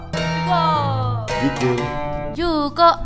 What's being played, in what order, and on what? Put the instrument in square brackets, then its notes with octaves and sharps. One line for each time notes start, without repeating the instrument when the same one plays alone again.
[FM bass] E3 [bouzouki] D#4 A#4
[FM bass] A2
[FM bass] F#1 [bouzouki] A#2 D#4 B4
[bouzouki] C3 A#3
D3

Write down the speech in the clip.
Juko. Juko. Juko.